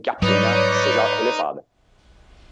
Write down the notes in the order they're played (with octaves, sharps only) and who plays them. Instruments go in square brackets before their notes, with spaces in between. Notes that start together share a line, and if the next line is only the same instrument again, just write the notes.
[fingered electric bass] G#2 F#3 G3 [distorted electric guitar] D#4 [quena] B4 [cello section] C#5 D5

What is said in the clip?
que a pena seja elevada.